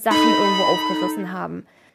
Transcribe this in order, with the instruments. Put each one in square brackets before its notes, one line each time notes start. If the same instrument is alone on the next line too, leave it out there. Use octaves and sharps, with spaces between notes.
[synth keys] D#4 A4 [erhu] B5